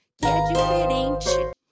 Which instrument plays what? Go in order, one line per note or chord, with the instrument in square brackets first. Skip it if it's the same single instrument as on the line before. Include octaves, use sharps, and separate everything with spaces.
[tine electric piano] G#1 [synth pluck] B4 F5 [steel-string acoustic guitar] A#5
[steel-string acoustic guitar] F3 C5 [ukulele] D#4 G5
[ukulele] F#4 C5 C#5